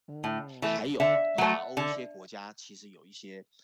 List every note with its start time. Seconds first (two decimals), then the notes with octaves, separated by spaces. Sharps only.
0.24 A2
0.62 E3 A3
1.00 D3 E5
1.38 F#3 A3
1.77 D3